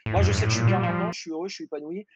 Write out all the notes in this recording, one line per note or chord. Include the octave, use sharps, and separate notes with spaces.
A2
F2
G2
A2
A#2
G3
F3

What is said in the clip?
Moi, je sais que je suis bien maintenant, je suis heureux, je suis épanoui.